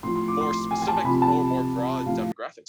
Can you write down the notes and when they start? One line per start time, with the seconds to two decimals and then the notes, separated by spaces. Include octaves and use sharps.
0.03 A2 F3 C6
0.16 C6
0.28 D6
0.41 C6
0.71 G#5
0.82 G#5
0.88 A5
1.04 C3 F3 B5
1.22 A5
2.06 A2 F3 F5